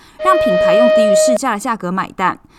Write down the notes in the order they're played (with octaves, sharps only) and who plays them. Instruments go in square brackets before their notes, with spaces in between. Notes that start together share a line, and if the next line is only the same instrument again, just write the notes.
[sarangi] D#5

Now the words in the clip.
让品牌用低于市价的价格买单。